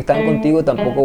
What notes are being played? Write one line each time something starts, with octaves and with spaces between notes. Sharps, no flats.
A3
G#3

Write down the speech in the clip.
están contigo tampoco